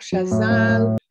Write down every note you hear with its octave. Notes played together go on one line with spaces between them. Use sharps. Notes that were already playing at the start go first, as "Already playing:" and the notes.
F#3
A2
A2
A2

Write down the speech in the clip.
Chazal,